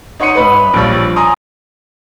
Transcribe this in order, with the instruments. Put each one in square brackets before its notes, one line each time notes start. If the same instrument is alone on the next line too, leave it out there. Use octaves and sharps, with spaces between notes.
[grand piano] D#4 C#5 F#5 C6 C#7 D#7
B4 B5
A#1 F3 G3 C#5
G#5 A#5 C6 D#6